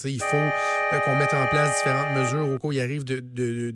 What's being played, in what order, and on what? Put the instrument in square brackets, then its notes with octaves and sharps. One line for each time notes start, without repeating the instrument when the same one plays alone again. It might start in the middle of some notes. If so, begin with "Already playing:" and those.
[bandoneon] G#4 D5 D#5 G5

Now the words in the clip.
Il faut euh, qu'on mette en place différentes mesures au cas où il arrive de-